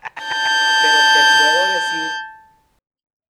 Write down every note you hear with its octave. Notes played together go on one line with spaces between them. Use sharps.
A5 G6